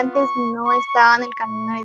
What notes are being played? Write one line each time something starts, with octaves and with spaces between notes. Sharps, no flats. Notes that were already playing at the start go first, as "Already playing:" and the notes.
Already playing: B3 F4
C#6
C#6
C#6